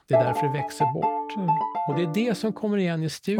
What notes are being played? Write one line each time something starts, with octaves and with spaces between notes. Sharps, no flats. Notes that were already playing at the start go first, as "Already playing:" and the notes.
D4 A4 E5 G#5
G#5
F5 A5
E5 G#5
F5 A5
D4 A4 F5 A5
A5
B5
F5 A5
D4 F4 B4